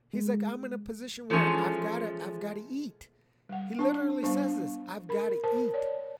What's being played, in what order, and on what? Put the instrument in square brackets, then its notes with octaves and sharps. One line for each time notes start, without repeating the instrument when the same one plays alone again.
[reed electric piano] G#3
[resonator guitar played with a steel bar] E3 F3 G#3 C#4 G#4 A4
[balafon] G3 F#5
D4 A5
G3 B3 D4 C5
A#4 B5
A#4 C5 A5
C#5 D5